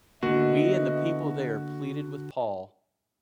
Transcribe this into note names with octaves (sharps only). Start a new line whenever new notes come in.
D3 A#3 B3 E4 F#4 D#5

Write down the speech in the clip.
we and the people there pleaded with Paul